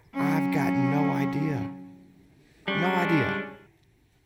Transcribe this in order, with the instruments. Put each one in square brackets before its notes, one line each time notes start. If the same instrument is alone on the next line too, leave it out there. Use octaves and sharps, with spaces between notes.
[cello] F#3 C#4
[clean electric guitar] G3 [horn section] G#3 C#4 D4